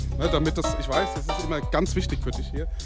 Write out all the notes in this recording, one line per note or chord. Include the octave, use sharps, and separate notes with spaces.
C#4 D#5
D#4 C#5 E5
C4 G4 A4 C#5
D#3 B3 D5 G5